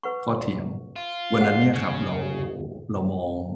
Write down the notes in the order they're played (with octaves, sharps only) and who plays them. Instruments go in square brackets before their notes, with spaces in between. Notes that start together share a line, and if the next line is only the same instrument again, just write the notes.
[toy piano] B4 F#5 C#6
[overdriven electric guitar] F4
[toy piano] G#4 C5 F#5
[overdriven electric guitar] C#3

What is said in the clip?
ข้อเทียมวันนั้นเนี่ยครับเราเรามอง